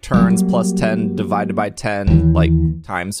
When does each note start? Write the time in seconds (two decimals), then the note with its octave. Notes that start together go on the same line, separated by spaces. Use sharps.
0.14 F#3 G3 A#3
2.07 D#2 E3